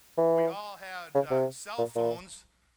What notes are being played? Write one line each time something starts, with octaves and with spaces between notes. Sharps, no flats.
E3
C#3
C3
A#2
A#2